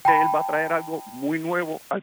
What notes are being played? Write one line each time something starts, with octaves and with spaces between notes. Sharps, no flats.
G5 A5 B5